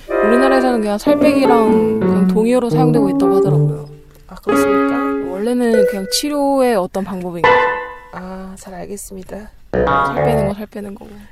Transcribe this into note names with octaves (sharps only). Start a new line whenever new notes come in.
E4 F4 G4 C5 D5 D#5
D4
C#4
A4
A2
F#3
D#3
C#4
G4
D3
C#4 G#4
B4
B4 A5 B5 C6
B1
C#3
D2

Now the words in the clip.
우리나라에서는 그냥 살 빼기랑 그냥 동의어로 사용되고 있다고 하더라고요. 아 그렇습니까? 원래는 그냥 치료의 어떤 방법인 거지. 아 잘 알겠습니다. 그냥 살 빼는 거살 빼는 거고.